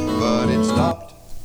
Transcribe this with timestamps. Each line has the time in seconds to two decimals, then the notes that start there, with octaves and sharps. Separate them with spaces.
0.07 A2 F#4
0.23 A2
0.38 A2
0.53 A3
0.68 B2 C#4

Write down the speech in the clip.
But it stopped